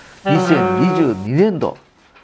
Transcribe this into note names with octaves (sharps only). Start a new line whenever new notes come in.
G3
F#3
F3
F#3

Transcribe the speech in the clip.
2022年度